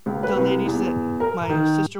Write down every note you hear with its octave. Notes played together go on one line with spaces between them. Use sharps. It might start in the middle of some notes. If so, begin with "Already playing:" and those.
C#2
B4
C2
E2
A#4
D#3